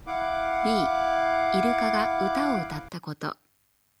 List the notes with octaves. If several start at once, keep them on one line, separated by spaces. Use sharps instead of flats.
E4 F5 F#5 D6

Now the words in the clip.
B、イルカが歌を歌ったこと。